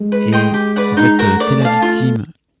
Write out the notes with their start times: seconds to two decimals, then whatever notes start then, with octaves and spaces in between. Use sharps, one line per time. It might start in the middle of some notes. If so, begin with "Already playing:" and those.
Already playing: G#3
0.12 B4
0.32 D#5 G5 C6
0.54 G4
0.76 B4 D5 F#5
0.97 D#4
1.19 F#4 A#4
1.39 A3 D5
1.62 F5 A5
1.82 F4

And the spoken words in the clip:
Et en fait, euh, t'es la victime,